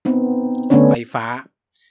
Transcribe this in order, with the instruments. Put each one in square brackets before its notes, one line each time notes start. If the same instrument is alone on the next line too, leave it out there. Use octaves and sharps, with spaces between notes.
[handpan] B3 C4 D#4
D3 A3 B3 C#4 D4 C#5